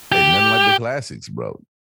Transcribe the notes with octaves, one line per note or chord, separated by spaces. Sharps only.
G4